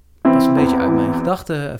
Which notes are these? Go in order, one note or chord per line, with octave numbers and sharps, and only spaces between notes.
E3 C4 E4
E2
E3